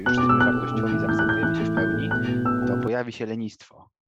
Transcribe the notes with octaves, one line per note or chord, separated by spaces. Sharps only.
B2 F#6
D6
B2
E6
B2 F#6
B2
A2
E3
E3 G6
F#6
E3 G6
E3 F#6
A2
E3 G6
A2
B2 F#6
B2
B2 E6
B2